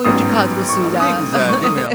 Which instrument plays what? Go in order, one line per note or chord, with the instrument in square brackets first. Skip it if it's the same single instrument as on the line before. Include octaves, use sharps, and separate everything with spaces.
[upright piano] A1 G#2 F#3 B3 D#6
C#6
D#6
D#6
C#6
D#6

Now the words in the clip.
oyuncu kadrosuyla. Ama ne güzel değil mi evet.